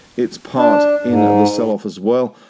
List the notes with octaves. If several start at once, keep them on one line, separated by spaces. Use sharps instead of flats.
D4
G#2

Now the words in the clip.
its part in the sell off as well.